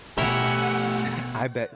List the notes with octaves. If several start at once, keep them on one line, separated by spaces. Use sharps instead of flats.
B2 A3 E4 G4 A#4 C#5 F#5 G#5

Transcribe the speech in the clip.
I bet.